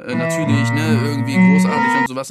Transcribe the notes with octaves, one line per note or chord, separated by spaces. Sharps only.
E3
A#2
A#2
F#3
B3 A#4